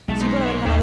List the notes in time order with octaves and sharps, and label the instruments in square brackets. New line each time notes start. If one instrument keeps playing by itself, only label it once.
[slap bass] B1 [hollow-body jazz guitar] G#3 E5 A5
[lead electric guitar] D#4 C5
[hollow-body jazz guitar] A#2 C#5 E5
[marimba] D#2 [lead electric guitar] A2 [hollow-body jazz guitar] C4 A4 D#5